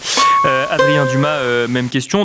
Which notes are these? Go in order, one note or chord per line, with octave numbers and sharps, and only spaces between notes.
C#6
C5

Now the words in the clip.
Euh, Adrien Dumas, euh, même question.